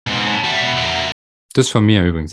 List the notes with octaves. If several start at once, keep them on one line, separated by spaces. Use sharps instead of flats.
G#2 B2 C4
C#5 A5
G3 F#4 E5
B2
D3 A#3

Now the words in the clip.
Das von mir übrigens.